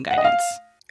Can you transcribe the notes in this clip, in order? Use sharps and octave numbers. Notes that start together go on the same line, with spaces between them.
F#5
D#5
F5